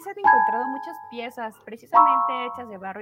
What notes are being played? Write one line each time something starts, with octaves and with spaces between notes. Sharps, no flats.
G#5 A5 B5 G#6
F5 A#5 B5 C#6 E6